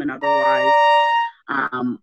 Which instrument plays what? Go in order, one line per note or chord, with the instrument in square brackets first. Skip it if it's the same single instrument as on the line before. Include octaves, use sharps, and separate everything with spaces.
[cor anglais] D5 [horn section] A#5